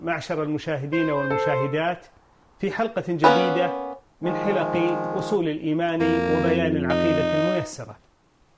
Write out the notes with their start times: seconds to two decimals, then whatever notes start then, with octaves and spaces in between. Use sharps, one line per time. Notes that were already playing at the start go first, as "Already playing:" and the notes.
0.92 C5
1.30 A4
3.24 A#3 B3 C#4 B4
4.22 D#3 F3 G#3
6.00 F2 A#3
6.90 D#4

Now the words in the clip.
معشر المشاهدين والمشاهدات في حلقة جديدة من حلق أصول الإيمان وبيان العقيدة الميسرة.